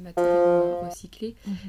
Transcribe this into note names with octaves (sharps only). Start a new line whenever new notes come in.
F3